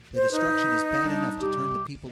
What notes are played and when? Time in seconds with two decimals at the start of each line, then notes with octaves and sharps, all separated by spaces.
0.15 C5
0.32 D#4 B4
1.04 G3 D4
1.41 C3 G3 G4